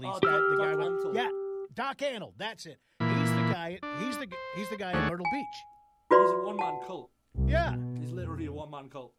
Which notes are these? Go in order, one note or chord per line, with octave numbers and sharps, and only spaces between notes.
G4 E6 F6
A#2 E3 B5
D4
C5
D#2 A3 D4 G#4 C#5 F#5
G#5
F4 F#4 B4 D5 E5 C6
F#5 A5
C2
B2
F2